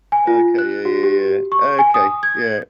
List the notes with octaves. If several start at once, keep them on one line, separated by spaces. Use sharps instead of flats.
G#5
F4
F#6
F#4
G4
C#6
G#5
D#6
G#6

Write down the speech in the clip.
Okay, yeah, yeah, yeah. Okay, yeah.